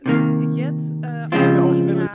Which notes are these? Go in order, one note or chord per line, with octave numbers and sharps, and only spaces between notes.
C3 D#3 A#3
C#3 F3 G#3 C4 F4